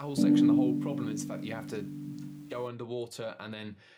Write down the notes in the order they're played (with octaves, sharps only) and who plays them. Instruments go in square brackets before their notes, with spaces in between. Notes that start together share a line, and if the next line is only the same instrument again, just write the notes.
[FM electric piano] D3 E3 G3 A#3 B3 D4